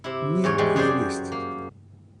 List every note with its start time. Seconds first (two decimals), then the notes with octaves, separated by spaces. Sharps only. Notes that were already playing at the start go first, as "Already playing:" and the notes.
0.04 C3 E4
0.44 E2 G#2 C#5
0.58 E2 G3 G#3
0.76 F#2 G#4 C5 D5 G5
1.32 A#3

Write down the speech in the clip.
неизвестен.